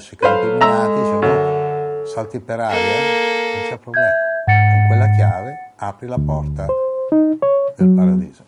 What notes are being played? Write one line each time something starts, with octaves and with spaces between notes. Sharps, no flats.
F#3 A4 B4 C5 F5
G#3 E5 A#5 E6
F#2 D3
A#3 A4
E5 G6 G#6
G#2 F#5 A6 C#7
D2
C5
D#4
C#5
F#3